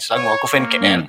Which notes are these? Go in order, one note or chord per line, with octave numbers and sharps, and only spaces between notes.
C#5
A#3